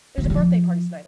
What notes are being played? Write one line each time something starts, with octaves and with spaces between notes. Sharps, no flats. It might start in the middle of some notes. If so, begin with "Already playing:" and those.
A3
G#3
G3
F3